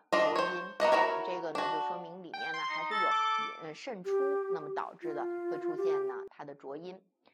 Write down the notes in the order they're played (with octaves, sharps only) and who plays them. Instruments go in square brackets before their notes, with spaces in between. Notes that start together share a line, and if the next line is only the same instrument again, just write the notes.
[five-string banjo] D4 F4 D#5
C5 C#5
A#3 B3 D#5 F#5
E4 F#4 A#4 C#5
D4 F#4
[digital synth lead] G5
C6
[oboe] D#4
[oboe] A4 [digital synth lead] A6
[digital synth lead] D6
[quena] G4
F4
G4